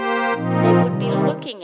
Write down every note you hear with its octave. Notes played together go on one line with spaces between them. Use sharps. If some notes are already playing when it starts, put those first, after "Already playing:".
Already playing: A#3 G4 C5
A#2 F3 C4 D#4
C3 D#3 G3